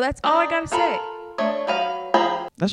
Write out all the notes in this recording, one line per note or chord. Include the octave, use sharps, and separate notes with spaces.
D4 D#4
F4 A4 A#4 B5
A3 D4 C#5
F#3 B4 F5
F3 G#4 G5 A#5 B5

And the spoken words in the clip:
that's all I gotta say. That's